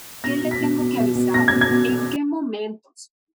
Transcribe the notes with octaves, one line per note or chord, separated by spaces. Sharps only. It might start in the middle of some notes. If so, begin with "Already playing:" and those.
B2 A#6
B2
B6
B2
B2
B2
B2
B2 A#6
B2 G#6
G#6
B2
B2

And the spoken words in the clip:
¿Qué le tengo que avisar? ¿En qué momentos?